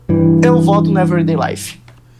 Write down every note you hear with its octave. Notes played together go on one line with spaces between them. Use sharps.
G2 E3